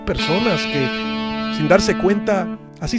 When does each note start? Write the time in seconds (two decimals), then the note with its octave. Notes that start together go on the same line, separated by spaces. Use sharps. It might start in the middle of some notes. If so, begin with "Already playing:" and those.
0.19 A3 A4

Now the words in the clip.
personas que sin darse cuenta así